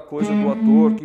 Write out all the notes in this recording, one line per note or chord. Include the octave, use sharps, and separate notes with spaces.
G#3
A3